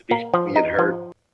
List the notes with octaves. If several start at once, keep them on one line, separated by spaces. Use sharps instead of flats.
A#3
F3
D#4
F3